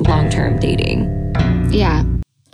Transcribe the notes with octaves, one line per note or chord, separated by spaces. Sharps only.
D1 G2
A#1 F2 B2 D3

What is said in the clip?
long term dating. Yeah,